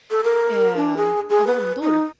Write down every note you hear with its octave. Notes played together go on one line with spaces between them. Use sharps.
A4
A#4
D4
G#4
G#4
B4
D#4